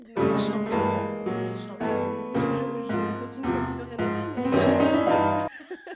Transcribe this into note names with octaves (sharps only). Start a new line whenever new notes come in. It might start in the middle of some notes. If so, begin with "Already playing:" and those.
F2 C#3 F3 G3 A3
G#3
G#3
A3
G2 E3 G#3 A#3
A#2 F#3
G2 E3 A3 B3
F2 C#3 F3 A#3 C4
G#2 F3
E2 C3 F3
G#2 F3
B3
C4
F#2 D#3 F#3 B3 C#4
C4 D4
C#4 D#4
D4 E4
G2 E3 D#4 F4